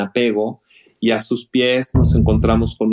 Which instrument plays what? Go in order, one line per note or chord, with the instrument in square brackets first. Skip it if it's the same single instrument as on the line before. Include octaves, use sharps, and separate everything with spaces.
[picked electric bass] A1 D#2